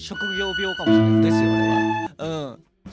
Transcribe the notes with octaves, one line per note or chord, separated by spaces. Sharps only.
F#6
A2 E4
A5